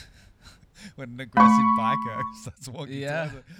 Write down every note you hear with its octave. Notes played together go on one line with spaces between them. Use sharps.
A3 B5 C#6